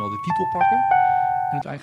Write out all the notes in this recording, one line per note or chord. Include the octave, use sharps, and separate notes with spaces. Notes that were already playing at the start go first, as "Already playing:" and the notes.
Already playing: C#6
A5
G5
F#5